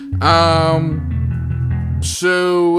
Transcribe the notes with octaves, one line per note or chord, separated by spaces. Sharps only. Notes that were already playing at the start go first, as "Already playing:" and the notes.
Already playing: C#4
F#2
F#2
C#3
C#3
E2 B3
B2 A3
E2 E3
B2 E3
E2 G#3
C#3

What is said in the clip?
Um, so